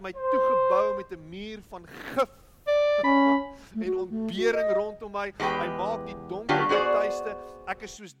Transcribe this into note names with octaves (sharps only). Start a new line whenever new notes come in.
C5
D5
C#4 B5
A3
F#4
A3
F#4
D#5
E2 G#3 G4 B4 G5
A2 D3 F#3 B3 F4 G4
B3 F#4 G#4 C5 D5